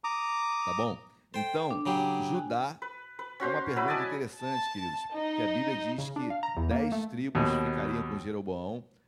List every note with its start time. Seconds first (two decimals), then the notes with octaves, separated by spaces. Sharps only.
0.04 A#5 D6 D#6
1.34 A4 C5 G5
1.71 D4
1.86 C#3 F#3 G4
2.34 G#5 F#6
2.82 B4
3.19 B4
3.40 C#4 F#4 C5 F5
3.76 F#3 E4 B4 B5
3.88 D5 D#5 G#5 A5
4.38 A5
5.13 D#4
5.98 C#3
6.16 D4
6.30 F5
6.43 A#5
6.57 E2
6.71 A#3
6.92 A3
7.35 D#2 B2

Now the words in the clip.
Tá bom? Então, Judá é uma pergunta interessante, queridos, que a Bíblia diz que dez tribos ficariam com Jeroboão